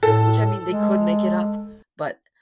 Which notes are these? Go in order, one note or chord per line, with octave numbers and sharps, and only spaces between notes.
A2 A4
G#3